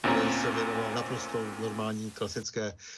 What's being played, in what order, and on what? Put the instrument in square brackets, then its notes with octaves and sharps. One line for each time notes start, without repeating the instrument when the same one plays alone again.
[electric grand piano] D2 A#2 C4 C#4 A#5